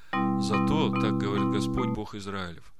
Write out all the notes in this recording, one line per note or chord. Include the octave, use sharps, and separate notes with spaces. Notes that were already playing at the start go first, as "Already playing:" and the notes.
B2 G3 C4 E4
B2 G3 C4 E4
B2 G3 C4 E4
B2 G3 C4 E4
B2 A3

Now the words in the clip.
Зато, так говорит Господь Бог Израилев,